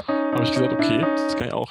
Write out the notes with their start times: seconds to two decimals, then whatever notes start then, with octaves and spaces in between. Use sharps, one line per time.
0.08 C#4 D#4
0.32 C#4 D#4
0.55 C#4 D#4
0.79 D4 E4
1.03 C#4 D#4